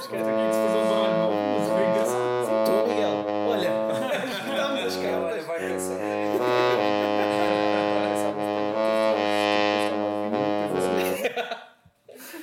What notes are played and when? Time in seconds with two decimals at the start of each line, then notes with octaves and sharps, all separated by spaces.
0.10 A2
1.27 G#2
1.67 A2
2.05 B2
2.45 A2
2.84 G#2
3.24 G#2
3.63 A2
4.41 A2
4.81 F#2
5.58 F#2
5.98 G#2
6.38 B2
6.76 G#2
8.33 G#2
8.72 A2
9.12 G#2
9.90 G#2
10.30 G#2
10.69 F#2